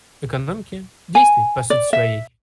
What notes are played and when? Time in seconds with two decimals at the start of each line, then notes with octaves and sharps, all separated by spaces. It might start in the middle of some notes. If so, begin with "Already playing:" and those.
1.15 G#5
1.70 D5
1.93 E5